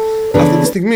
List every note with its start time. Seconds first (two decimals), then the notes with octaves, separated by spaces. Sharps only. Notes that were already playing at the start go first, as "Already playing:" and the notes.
Already playing: A4
0.34 C#3 E3 B3 D4